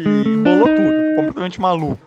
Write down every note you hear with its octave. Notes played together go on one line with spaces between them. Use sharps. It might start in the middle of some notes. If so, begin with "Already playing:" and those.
G#3
A3
D4
D#4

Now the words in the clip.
embolou tudo, ficou completamente maluco.